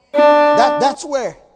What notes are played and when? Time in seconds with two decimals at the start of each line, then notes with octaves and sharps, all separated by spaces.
0.15 D4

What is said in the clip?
that, that's where